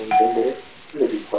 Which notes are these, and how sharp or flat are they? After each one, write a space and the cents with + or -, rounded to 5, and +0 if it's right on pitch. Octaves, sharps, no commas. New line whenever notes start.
F#5 +10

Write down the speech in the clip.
entender, le dijo